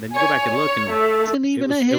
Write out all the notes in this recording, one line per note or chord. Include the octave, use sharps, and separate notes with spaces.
C#5 G#5
C#5
A3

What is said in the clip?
Then you go back and look, and Isn't it even was- a it hit.